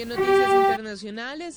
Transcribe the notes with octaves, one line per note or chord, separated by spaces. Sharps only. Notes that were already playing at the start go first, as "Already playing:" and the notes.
G4